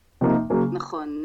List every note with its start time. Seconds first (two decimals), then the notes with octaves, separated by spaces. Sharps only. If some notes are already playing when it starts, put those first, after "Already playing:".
0.21 C3 F3 A#3 D#4
0.50 C#3 F#3 A#3 C#4